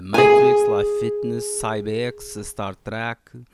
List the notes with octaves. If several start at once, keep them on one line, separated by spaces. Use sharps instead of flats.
G#4 G#5